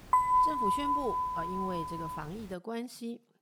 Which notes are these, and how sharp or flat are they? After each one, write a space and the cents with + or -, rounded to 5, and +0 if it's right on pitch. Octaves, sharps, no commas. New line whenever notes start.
B5 +30